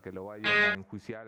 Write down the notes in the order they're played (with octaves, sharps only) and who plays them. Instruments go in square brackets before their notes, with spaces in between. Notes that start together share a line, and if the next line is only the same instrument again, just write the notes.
[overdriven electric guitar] G#3